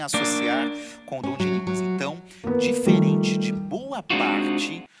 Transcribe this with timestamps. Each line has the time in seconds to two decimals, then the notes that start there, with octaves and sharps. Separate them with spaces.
0.14 A#3 D4
1.24 C#4
1.40 F#3
1.67 F#3
2.44 A#3 B3
2.85 D#3 F3 G3 A3
4.10 G#3 C4 D4 D#4 F4 F#4